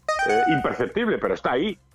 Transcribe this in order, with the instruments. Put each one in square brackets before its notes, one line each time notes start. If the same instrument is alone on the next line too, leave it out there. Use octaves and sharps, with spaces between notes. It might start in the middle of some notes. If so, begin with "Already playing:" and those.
[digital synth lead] D#5
G5
F#5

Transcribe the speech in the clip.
eh, imperceptible, pero está ahí,